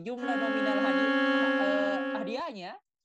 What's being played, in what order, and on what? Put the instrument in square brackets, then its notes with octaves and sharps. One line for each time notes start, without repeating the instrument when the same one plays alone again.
[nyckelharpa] C4 C#4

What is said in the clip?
jumlah nominal hadi, ha- eh, hadiahnya